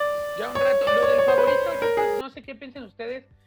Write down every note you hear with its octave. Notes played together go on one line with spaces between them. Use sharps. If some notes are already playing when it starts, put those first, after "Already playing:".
Already playing: D5
C#5
D5
C#5
C#5
C5
B4
C5
A#4
G#4